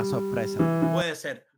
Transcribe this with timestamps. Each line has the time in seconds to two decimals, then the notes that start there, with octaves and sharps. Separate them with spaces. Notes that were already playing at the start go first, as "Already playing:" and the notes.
Already playing: G3
0.59 E3
0.82 E3